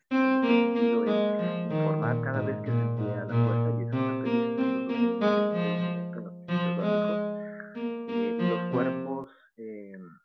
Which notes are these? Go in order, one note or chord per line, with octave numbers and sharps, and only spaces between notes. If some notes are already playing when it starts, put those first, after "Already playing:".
C4
A#3
A#3
G#3
F3
D#3
A#2
G#2
A#2
G#2
A#2
C3
A#3
C4
A#3
G#3
F3
F3
G#3
A#3
A#3
F3
C3